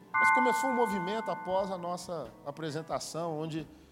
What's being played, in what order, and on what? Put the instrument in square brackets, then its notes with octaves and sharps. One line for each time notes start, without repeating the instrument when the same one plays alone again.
[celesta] A5 C6 D6 F#6 C7